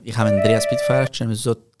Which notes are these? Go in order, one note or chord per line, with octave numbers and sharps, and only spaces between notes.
D5
E5
D5